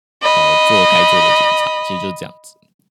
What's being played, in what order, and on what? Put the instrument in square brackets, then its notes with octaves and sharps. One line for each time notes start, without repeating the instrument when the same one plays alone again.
[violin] D#5 B5